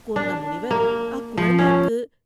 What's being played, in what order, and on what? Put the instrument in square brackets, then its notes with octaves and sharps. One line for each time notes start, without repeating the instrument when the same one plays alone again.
[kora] D4
A#3
F3
C#4